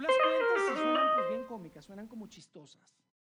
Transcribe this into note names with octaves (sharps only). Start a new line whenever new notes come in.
C5
D#5
C5
A#4
G4
C4
D#4
D#5
C5